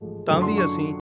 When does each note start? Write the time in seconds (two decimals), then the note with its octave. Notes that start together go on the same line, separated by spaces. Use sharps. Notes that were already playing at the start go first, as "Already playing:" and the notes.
Already playing: A1 G#2 F3 A3
0.27 F#2 D3 F#3 A3
0.42 C6
0.58 C#6